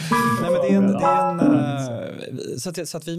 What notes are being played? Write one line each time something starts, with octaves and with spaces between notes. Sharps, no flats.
D2 A3 A#3 B5 D6 G#6
C5
G3 C#4
C#5 G#5 B5 E6
A3 B3 C4 D4
C3